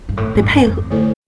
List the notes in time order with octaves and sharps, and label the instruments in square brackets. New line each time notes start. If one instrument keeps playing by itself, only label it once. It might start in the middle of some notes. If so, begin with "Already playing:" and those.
[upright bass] G2
A2
A2
G2
F2
[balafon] D3 A3 E4 A4 C5